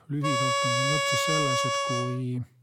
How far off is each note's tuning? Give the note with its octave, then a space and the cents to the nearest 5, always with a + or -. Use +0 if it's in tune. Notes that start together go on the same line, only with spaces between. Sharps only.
C#5 +20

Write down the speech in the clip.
lühidalt on siin jutt siis selles, et kui